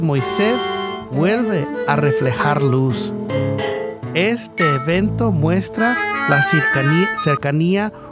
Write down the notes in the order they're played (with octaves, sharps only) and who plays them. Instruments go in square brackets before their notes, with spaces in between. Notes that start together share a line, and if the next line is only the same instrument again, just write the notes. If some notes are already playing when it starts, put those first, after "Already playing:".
[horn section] G3 F#4 C6
[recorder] G3
A#3
A4
D4
B4
A3
A4
B4
G#3
G#4
[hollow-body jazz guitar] B2 G#3
G#2 C#3 C5
G#4 A4 C5 E5 F5 G#5
B2
[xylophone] E6 A#6 C#7
[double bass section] A1
[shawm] E4
G#4
C#4
G5
G4
A4
D#4
A4
D#6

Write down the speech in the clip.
Moisés vuelve a reflejar luz. Este evento muestra la cercanía,